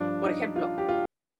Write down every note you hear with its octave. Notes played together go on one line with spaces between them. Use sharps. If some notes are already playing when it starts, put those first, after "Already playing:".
Already playing: G2 F3 D4
D#4
F4
G4
F4